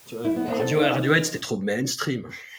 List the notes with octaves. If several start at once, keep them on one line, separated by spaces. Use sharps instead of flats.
E4
B3
C4
A4
D#4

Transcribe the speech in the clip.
Tu vois. Radio, Radiohead, c'était trop mainstream.